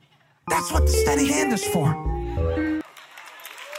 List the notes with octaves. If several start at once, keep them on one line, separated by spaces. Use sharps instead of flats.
F3
D2
A4
C#4
G4
G#4
D#3
A#1
E2
D#4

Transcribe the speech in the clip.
that's what the steady hand is for.